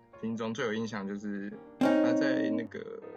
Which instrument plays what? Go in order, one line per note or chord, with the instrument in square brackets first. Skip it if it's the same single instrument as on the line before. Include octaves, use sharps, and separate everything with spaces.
[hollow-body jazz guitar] C4 C#4 D#4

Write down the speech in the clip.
心中最有印象就是。他在那个